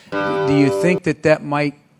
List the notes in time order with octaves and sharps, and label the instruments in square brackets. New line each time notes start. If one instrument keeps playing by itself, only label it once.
[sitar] G2